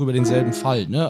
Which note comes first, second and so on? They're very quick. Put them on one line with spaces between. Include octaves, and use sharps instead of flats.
E4 F4 G#3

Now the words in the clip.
über denselben Fall. Ne?